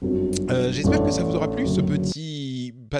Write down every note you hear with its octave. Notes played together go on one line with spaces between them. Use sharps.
G1 F#2 F#3 C4
A1 A2 E3 A3 D4
F#1 F#2 D3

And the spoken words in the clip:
Euh, j'espère que ça vous aura plu ce petit